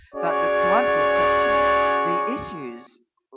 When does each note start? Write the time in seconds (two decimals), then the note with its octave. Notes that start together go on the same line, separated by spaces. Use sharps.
0.15 C#4 F#4 G#4 C#5 D5